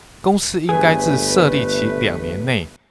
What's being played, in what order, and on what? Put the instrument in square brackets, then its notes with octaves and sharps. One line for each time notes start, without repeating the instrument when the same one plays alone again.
[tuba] G1 [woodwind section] A3 B4 [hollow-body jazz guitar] G#4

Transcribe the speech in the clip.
公司应该自设立起两年内。